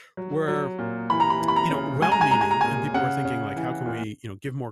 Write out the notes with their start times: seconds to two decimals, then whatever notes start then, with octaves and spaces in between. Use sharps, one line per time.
0.17 F#3
0.48 F#3
0.79 A#2
1.10 E3 B5
1.20 A#5
1.30 B5
1.41 E3
1.48 B5
1.56 A#5
1.70 C#3
2.01 G#3 G#5
2.12 A#5
2.21 G#5
2.31 G#3 A#5
2.41 G#5
2.51 A#5
2.61 A#2 G#5
2.94 C#3 F#5
3.25 C#3
3.56 E3
3.86 A#2